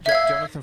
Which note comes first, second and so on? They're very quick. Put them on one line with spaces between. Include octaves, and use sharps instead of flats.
E5 G#6 F5 E6